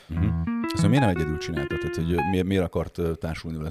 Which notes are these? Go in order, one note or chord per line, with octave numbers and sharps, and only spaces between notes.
E2
A#3
E4
E3
G#5
F#4
F4
F4
E2
G#5